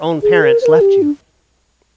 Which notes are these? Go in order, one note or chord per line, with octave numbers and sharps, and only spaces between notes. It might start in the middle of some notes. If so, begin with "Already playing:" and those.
G#4
A#4
C5
A#4
G4
D4